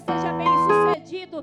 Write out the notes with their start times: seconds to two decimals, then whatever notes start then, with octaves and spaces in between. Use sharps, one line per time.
0.08 E2
0.46 C6
0.69 G#4